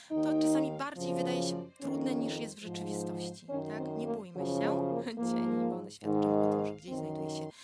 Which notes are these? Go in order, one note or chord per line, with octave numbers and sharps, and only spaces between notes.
D#2 D#3 D#4
F#2 C#3 F3
F2 D#3 C#4
G#2 F3
F#2 D#3 C#4
C4
A#3
F#2 C#3 F3 F#3
G#3
A#3
G#2 F3 A#3
G#2 D#3
F#2 D#3 C4